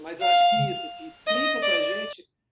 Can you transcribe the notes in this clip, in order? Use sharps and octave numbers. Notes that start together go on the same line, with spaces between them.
F5
D#5
D5